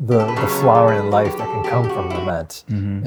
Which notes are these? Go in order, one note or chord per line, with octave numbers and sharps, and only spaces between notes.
G4
A4
B4
C#3 F#3 B3 C#5
C#5
A4
A4
B4
F#4
G4
A4
G4
G4
F#4
E4
F#4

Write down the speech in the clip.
the the flowering in life that can come from lament, mm-hmm.